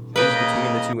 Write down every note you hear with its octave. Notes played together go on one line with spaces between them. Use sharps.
C#3 A#3 B4 D#5 G5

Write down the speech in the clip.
is between the two.